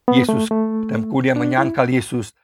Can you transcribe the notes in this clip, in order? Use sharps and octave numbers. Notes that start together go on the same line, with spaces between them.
B3
A3
A3
D4
E4